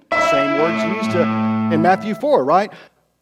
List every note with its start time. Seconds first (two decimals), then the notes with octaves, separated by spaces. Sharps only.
0.12 E4 E5
0.58 A3
1.05 A2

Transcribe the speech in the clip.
Same words used to, in Matthew 4, right?